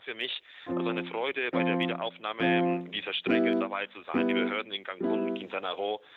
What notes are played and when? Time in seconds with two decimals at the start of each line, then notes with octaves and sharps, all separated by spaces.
0.66 F3 C4 F4
1.53 F3 C4 F4
2.40 F3 C4 F4
3.26 G3 B3 E4
4.14 G3 B3 E4
5.00 G3 B3 E4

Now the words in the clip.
für mich also eine Freude, bei der Wiederaufnahme ähm, dieser Strecke dabei zu sein. Die Behörden in Cancun Quintana Roo